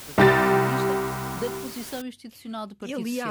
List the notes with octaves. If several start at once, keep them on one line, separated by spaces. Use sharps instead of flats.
C2 G4 A6